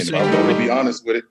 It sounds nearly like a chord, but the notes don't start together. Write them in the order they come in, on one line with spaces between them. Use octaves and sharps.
G3 G4 A3 D#4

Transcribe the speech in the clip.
saying, I'm gonna be honest with it.